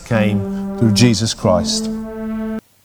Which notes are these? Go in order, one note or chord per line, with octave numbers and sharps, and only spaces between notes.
G3
A3